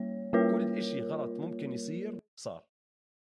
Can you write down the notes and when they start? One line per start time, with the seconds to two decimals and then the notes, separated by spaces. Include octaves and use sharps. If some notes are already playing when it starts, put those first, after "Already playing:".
Already playing: G3 A#3 C#5
0.33 G3 A#3 F4 A#4 C#5